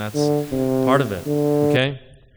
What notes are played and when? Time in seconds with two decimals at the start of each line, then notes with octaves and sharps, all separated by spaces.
0.14 D3
0.52 C3
1.26 D3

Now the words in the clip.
that's part of it. Okay?